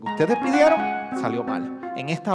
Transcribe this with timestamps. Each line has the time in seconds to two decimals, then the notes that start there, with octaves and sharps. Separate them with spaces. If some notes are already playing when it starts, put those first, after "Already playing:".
0.06 G#3 A#5
0.30 G#5
0.42 C#4 F4
0.53 F#5
0.67 G#5
0.77 G#3 F#5
1.12 C4 F#4
1.48 C4
1.83 F4